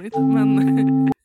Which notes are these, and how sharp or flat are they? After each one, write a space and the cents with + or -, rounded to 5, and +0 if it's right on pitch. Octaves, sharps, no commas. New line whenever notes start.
D3 -5 C4 +20